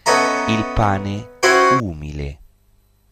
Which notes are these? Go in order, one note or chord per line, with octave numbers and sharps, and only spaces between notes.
B3 C#4 A4 D#5 E5 A#5
C#4 E4 F#4 C5 C#5 G5